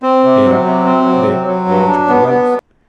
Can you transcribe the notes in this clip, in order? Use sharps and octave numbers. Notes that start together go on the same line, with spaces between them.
C4
C3
F#3
C3
C4
F#3
F#3
F#3
G2
D4
B3
B3